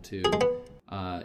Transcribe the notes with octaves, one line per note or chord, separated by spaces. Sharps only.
G#4
G#3
B3